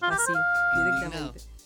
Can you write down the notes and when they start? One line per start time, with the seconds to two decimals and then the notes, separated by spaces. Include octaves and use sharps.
0.02 F4
0.10 G4
0.19 A#4
0.26 C5
0.35 F5